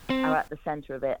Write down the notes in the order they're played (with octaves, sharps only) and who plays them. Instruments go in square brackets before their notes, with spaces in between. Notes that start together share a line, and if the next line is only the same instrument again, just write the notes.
[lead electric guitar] C4